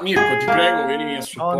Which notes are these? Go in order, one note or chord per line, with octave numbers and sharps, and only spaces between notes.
G#4
A#3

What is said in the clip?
Mirko, ti prego, vienimi a No, supporto.